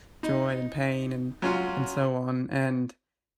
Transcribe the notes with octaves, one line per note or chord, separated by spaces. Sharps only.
D#4
F#3 C#4 F4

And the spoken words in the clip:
joy and pain and and so on and